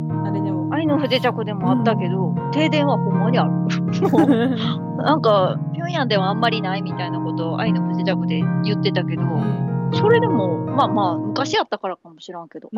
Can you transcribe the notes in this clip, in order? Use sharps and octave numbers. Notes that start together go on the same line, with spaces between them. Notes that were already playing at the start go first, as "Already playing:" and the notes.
Already playing: D#3 A#3
A#2 G#3 D#4
C3 F3 C4 D#4
C#3 F3 A#3
C#3 F3 C4 A#4
A#4
F3 G#3 C4 D#4 G4
A#2 G#3 C#4 G#4
D#3 A#3 C#4
C#3 F3 G#3 C#4
F3 C4 D#4 G4
G#4
C3 F3 C4 D#4 G#4
C3 F3 A#3 D#4
C#3 G#3 D#4 G4
C3 F3 A#3 G4
G#4
A#4
A#2 G#3 C4 D#4 A#4
C#5
A#2 G#3 C4 D#4 D#5